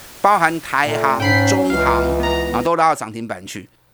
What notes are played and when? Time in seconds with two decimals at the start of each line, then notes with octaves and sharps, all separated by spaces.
0.85 A#2 A3
1.20 G#2 C#4 G5 B5 C7
1.70 C#2 E3 F5
2.20 B3 A#5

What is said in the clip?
包含台航、中航。啊，都拉到涨停板去，